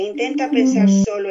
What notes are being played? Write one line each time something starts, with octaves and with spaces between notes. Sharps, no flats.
D4
D4
C4
G3